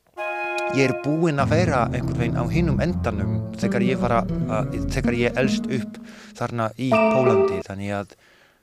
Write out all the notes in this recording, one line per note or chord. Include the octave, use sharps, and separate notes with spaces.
F4 D#5 G#5
F2 A2 C3
E1 D2 C3
E1 C3 E3
C2 G3
F2
A2
G3
F#3
D1
E3
B2
C#3
F1
A#3
G#3
A3 A#5 D6 D7 E7
G4